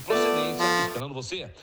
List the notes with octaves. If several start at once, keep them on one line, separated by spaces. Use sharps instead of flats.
A3 B3 F4 A4 D5
F3 A3